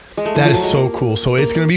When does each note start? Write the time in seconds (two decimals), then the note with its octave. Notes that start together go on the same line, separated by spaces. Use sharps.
0.17 G#3
0.26 A3
0.35 E3
0.44 F3
0.53 F#3
0.63 G#3
0.72 A#3
1.38 A#3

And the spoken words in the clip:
That is so cool. So it's going to be